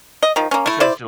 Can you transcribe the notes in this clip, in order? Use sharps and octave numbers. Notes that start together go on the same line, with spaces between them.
D#5
D#3 F3
A#3 C#4
A3 E4
E4 C5 D5